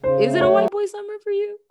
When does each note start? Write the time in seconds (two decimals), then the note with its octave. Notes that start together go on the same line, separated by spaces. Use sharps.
0.03 C#3 C5
0.28 A3
0.41 C#5
0.53 F#3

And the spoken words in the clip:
is it a white boy summer for you?